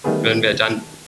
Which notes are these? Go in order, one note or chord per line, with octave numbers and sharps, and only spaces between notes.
D#3 G3 A3 B3 G#4 B4
A5